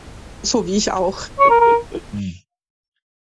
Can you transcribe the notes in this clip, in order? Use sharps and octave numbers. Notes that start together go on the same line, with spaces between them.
C#5
A#4
A#4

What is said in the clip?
so wie ich auch. Hm.